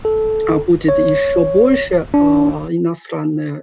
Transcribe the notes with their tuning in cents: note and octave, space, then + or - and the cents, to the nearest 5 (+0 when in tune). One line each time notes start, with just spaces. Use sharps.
A4 -15
C#5 +0
D4 -25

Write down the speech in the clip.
будет еще больше иностранных